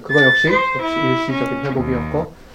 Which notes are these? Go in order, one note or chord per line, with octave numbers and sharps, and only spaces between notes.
A6
C5
E4
C#4
D#2